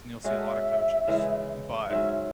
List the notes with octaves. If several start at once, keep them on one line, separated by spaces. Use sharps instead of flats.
G#3 C#4 F#4 E5
C#3 E3 G#3
G#2 F#3 C#4 E5